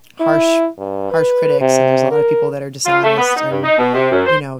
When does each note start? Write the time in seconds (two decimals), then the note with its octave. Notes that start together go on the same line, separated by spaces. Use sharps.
0.20 E4
0.78 G2
1.11 B4
1.61 C3
2.11 A#4
2.86 F4
3.03 A3
3.18 B3
3.37 D#4
3.50 G2
3.64 D#4
3.78 B2
3.94 C3
4.11 F#2
4.26 C5